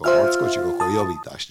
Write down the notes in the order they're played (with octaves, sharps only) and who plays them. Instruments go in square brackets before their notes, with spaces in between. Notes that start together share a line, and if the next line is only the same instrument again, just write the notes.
[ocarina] F4 [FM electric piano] C5 E5 F6
[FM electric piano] A5 D#6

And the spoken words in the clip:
a harckocsik, akkor javítást